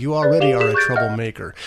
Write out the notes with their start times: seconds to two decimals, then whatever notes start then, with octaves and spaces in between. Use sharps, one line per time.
0.22 B4 D5 F#6
0.40 G4 F5 E7 F7 G7
0.60 G#4 B6 E7
0.74 C#6 F#6 G6 A6 D7
0.96 D#5 E5 F#5 F6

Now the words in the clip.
You already are a troublemaker.